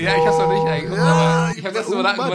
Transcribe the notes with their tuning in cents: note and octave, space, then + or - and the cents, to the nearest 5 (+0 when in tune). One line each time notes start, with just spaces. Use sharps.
E3 -45
E3 -5